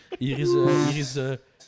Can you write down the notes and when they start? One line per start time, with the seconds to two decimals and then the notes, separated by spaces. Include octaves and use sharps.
0.39 F4
0.65 D3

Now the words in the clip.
Hier is, eh hier is eh,